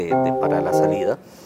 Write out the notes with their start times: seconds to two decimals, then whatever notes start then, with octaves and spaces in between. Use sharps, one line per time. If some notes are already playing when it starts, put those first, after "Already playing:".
0.11 C3 G4 C5 G5
0.41 D3
0.71 D#3 G4 C5 G5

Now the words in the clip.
para la salida.